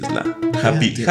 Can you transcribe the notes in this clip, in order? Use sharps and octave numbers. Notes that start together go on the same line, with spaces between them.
C#4
D#4
E4
E4
D#4
G#3